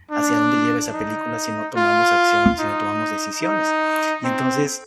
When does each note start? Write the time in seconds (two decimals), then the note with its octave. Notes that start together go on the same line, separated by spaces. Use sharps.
0.11 D4
0.94 D#4
1.77 F4
2.59 D#4
3.43 D#4
4.25 C4